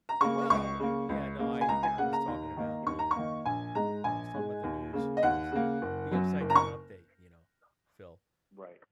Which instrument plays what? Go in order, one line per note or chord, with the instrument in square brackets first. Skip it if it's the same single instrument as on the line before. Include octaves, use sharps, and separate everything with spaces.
[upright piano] A#5
C#3 A#3 C#6
C#2 C#6
C#3 A#3
C#2
C#3 A#3
G#5
C#2 A#5
G#5
C#3 A#3 F#5
A#5
D#2
D#3 A#3
D#2 C#6
A#5
C#6
D#3 A#3
A#1 G#5
G#2 G#3 A#5
A#1 G#5
G#2 G#3
D#2
C#3 A#3
D#5
D#2 F#5
C#3 A#3
F#1
F#2 F#3
F#1
A#5
C#6